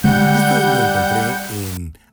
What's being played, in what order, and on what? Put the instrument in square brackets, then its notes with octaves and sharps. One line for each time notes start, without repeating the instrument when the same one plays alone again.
[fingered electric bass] D3 G#3 [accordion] G3 F#5 G6